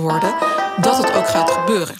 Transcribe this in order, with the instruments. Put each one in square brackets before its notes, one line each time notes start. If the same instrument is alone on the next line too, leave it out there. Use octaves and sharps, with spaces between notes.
[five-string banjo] A#3
E4
D#5
G4
C4
A4
E5
E3
C5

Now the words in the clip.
worden dat het ook gaat gebeuren.